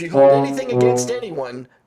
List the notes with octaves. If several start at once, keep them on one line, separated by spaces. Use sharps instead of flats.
C#3
B2